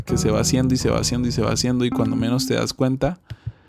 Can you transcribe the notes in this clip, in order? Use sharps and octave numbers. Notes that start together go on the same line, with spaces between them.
F1 D#2 D#3 F#3
G1 D#2
C4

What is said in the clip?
que se va haciendo y se va haciendo y se va haciendo. Y cuando menos te das cuenta,